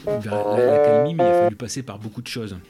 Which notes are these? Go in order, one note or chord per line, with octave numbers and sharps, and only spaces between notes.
G#3
G#2
G#2
B2
D3
F3